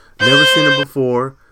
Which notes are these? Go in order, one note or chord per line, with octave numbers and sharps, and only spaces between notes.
C5 G6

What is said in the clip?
Never seen her before.